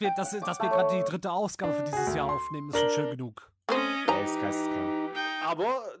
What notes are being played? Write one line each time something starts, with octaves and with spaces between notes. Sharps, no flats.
G5
F#5
D6
A3
C#5
D4
F#4 G#4
D2
C6
D4 A#4 F#7 G7
A3 C4 C#4 C5 D#5
E3 D#4 G4 C5 G#5 A#5
D#4 G5